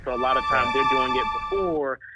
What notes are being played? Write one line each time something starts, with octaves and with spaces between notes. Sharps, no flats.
A5 D6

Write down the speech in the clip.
So a lot of times Right. they're doing it before